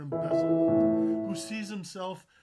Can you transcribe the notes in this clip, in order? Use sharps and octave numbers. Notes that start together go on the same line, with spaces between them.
E3 E4
E3 E5
E3
A2